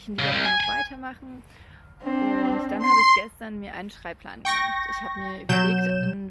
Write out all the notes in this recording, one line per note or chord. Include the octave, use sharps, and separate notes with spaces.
C#3
C2
G#5
G#5
C4 D4
C6
G5 C#6 A#6
B2 F#3 G6 E7